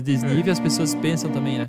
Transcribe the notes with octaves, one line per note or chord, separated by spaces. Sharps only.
B2 F#3 A#3 D4
A#3 D4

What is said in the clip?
Desnível as pessoas pensam também, né?